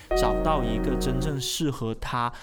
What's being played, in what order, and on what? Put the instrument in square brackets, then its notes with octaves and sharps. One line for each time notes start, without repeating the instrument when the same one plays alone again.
[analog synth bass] E1 [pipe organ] C3 D#3 F#3 [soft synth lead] F#4 [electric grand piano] D#5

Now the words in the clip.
找到一个真正适合他。